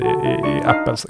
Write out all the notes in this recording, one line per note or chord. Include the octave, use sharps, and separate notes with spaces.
F#4 A4
E4
D4 D5 C#6
D#4 D#5 F5